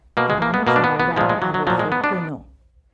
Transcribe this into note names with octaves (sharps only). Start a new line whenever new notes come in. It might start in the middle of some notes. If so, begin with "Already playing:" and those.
B2 A#3
G#3
A#3
B3
B2 A#3
D4
B3
B3
A#2 F3 G#3
G#3
F#3
F#3
A#2 F3 F#3
G#3
B3
D4